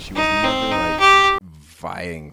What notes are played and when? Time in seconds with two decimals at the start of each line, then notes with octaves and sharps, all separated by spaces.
0.16 D#4
0.44 C4
0.71 D#4
1.00 G4